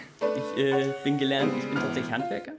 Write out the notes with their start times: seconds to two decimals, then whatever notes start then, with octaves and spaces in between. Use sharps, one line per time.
0.21 A3 D4 B4
0.72 C#5 F#5
1.39 C#3 G3 G#3 B3 C4
1.76 G#1 E3 B3 F6
2.20 F4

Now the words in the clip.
ich äh, bin gelernt, ich bin tatsächlich Handwerker.